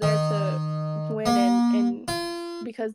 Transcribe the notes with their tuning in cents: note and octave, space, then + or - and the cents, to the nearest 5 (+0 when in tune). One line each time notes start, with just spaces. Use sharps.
D#3 -15
A#3 +40
F4 -35